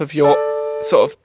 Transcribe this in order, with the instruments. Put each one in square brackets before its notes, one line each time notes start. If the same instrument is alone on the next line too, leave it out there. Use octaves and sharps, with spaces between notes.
[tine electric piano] A4 [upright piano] D5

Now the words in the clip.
of your sort of